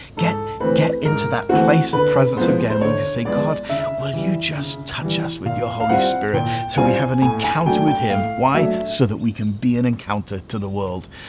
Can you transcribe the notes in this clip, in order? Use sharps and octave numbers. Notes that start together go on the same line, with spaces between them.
G#2 A4
E3 A3 C4 B4
G#2 A#4
E3 A3 C4 F#4
D3 B4
F3 G#3 B3 C5
C5
D3 C#5
F3 G#3 B3 D5
C#3 E5
E3 G3
C#3
E3 G3
A#2 F5
F5
G3 C4 F4 F#5
A#2 G5
G3 C4 F4 G#5
A2 G#5
G#5
F#3 A3 D4 G5
G5
A2 F5
F#3 A3 D4 E5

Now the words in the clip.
get get into that place of presence again where we can say, God, will you just touch us with your Holy Spirit so we have an encounter with Him? Why? So that we can be an encounter to the world.